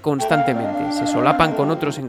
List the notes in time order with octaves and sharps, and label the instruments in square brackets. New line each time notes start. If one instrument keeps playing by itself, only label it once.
[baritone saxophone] A3 [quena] G5
[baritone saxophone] A#3 [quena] F5
[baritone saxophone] C4
[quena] D5
[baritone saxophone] D4 [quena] D#5
[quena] F5
G5
F5
D#5
F5
D#5
[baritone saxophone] C4 [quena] F5
[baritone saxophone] A#3 [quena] G5
[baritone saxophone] A3
G3
F3
D#3